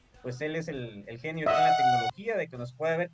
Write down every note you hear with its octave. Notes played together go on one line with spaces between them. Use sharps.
D#5 E5 F#5